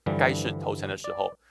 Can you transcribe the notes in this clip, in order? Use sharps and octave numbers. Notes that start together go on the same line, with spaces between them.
G2 D3 E3 F3 G3
D5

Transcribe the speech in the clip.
该是投诚的时候，